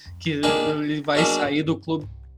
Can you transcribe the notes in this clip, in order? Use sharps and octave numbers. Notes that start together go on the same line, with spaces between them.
D#3 A#3 D4 G#4 B4
B2 F#3 A#3 D4 G#4